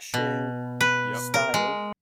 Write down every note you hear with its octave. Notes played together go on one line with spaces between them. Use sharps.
B2
B4
A#4
G#3